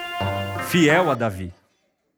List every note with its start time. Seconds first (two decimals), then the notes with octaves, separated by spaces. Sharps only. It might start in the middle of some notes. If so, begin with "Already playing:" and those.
Already playing: F4
0.21 G2
0.55 F3 C4
0.90 D#3 G#4